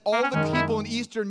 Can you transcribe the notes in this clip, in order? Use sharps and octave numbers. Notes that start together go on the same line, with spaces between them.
A#3
C#4
F#2 D#3 G#3 C#4
E4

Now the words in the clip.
all the people in Eastern